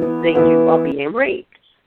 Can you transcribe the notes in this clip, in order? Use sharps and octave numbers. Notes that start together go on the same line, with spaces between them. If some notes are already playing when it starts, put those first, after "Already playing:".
Already playing: E3 B3 E4
E3 B3 E4 B4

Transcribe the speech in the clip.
then you are being raped.